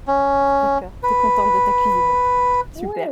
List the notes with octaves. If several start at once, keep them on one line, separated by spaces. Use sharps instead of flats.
C#4
B4